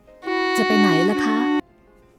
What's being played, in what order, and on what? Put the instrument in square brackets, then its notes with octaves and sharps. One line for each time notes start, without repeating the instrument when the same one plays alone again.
[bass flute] E4 [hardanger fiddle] F#4
[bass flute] E4
D4
[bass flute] D4 [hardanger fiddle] F#4